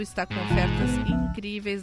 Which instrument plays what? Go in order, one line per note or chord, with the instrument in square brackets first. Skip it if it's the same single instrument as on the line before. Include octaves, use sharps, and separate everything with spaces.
[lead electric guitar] G#2
[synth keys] A1 A5 F#6 [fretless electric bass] B2 E3 G#3 [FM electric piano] F4
[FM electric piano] B3
[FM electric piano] C#2 E5 [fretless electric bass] F3 C#4